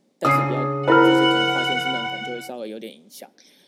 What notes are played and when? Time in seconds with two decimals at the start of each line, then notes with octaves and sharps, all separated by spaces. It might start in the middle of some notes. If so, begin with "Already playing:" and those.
0.25 C#3 D4 G#4 D#6 C7
0.88 E4 A#4 C5 F#5 B5 F6